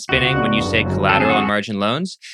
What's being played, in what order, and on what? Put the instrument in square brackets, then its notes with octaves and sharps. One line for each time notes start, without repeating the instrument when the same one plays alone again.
[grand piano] C#2 [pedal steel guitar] F#4
[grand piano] C#3 F#3 B3 D4
F#1
F#2 D3 F#3 C#4
[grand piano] F2 [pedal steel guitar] A4
[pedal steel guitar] G#4
F#4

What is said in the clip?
spinning when you say collateral and margin loans.